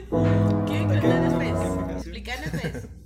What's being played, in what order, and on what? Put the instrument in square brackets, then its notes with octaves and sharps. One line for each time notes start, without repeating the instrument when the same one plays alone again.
[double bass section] G#2 [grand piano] E3 B3 E4
[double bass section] B2 [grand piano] E3 B3 E4
[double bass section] F#2